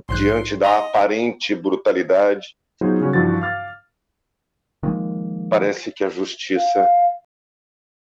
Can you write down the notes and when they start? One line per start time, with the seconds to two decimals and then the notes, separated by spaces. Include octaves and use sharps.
0.09 A#1 G#2 C6 F#6
0.64 D#5 A#5 C6
2.81 F#3 B3 D#4 F4 G#4 C5
3.01 C#3 G3 C#4 F#4
3.13 G2 E3 F3 F#4 A6
3.41 F5 D6 F6 A6
4.83 D#3 F3 G#3 A#3
6.56 F5
6.74 F5